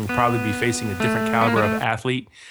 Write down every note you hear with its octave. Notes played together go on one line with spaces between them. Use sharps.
B3
A3
B3
A#3
G#3
A3